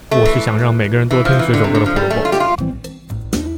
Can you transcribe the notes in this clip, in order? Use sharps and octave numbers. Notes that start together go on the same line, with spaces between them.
A3
E3
E3
F3
E3
D3
C3
D3
F3
G3
A3
F4
G4
F4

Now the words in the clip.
我是想让每个人多听十首歌的胡萝卜。